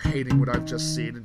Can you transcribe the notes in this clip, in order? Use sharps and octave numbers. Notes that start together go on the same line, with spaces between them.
D#3
C#3
D#3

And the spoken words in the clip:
hating what i've just seen and